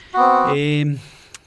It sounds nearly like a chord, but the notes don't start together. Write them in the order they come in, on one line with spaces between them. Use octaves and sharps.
F#4 B3 C4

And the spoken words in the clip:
Eh,